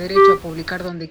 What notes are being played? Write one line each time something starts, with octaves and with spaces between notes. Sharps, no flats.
G4